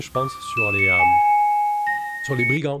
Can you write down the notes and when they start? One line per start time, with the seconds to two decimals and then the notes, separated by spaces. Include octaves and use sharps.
0.15 D6
0.57 E7
0.79 C#7
0.99 G#5
1.87 A#6
2.39 C#7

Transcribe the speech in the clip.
je pense sur les euh, sur les brigands